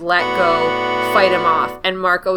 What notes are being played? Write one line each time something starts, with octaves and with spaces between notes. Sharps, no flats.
A2 B3 F#4 D5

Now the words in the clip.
let go, fight him off. And Marco